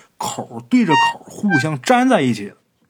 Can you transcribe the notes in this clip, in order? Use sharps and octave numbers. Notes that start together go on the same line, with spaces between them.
A#5
G5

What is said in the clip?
口对着口互相粘在一起的。